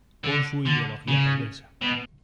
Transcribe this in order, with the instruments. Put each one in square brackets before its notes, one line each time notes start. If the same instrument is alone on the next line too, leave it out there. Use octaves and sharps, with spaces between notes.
[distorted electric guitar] D3
D3
C#3
B2